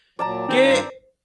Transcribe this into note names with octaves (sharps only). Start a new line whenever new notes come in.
A#2 F#3 D5 A5 A#5
D#3 C4 G4 G5 G#5
G2 D4 F4